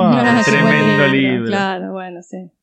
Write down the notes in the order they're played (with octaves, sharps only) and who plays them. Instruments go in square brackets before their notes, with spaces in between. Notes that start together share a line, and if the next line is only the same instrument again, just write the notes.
[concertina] C5 D#5 A#5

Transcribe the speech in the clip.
Ah, qué buen tremendo libro. Claro, bueno, sí.